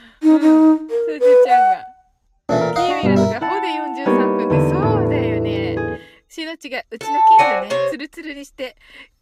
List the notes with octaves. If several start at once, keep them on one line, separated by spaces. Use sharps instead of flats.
D#4
D#4
A#4
B4
F#5
A#2 E3 A3 C#4 D4
A#4
D#5 F5 F#5
D4 F#4
G2 B2 G3
E4 A#4
E4 F#5 A5
G3 A#3 B3 D#4 G4 C#5
E2 D3 D#7
A2
G#4
A4
C4 F#4 D5 G#5
C3 C5 C#5